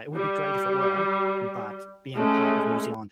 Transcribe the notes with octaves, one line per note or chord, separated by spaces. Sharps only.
G3
G#3 A3 C#4 A4